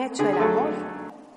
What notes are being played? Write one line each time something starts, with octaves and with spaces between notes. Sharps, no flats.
D3 G#4
G#4
F#3 A3 A4